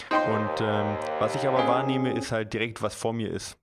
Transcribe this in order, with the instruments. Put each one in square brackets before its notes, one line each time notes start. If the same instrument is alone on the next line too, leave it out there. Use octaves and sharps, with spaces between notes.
[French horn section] D#2 [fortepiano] D#4 G5 C6 [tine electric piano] C5
[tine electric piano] C4 C#4 G#4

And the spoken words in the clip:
Und ähm, was ich aber wahrnehme, ist halt direkt, was vor mir ist.